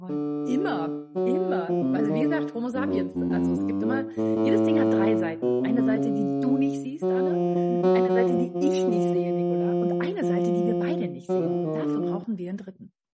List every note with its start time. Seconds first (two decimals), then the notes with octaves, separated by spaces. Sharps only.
0.09 D3
1.15 F#3
1.69 F3
1.82 C3
1.96 D3
2.09 D#3
2.22 D3
2.75 G2
2.88 F#2
3.15 F2
3.29 F2
3.56 G2
3.82 A2
4.17 A2
4.36 A2
5.42 B2
5.61 C3
5.78 C3
5.95 C#3
7.02 F#3
7.29 F3
7.55 F3
7.83 F#3
8.09 F#3
8.27 F3
8.54 F3
8.62 F#3
8.89 F3
9.15 F3
10.22 F3
11.29 F#3
11.40 E3
11.46 F3
11.65 D#3
11.82 D3
12.00 F3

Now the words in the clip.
wollen. Immer, Immer. Also wie gesagt, Homo sapiens. Also es gibt immer, jedes Ding hat drei Seiten. Eine Seite, die du nicht siehst, Anne. Mhm. Eine Seite, die ich nicht sehe, Nicola. Und eine Seite, die wir beide nicht sehen. Und dafür brauchen wir einen dritten.